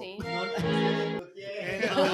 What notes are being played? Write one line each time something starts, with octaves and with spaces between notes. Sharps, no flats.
A#4 F5
E3 A3 C#4 G#4 A#4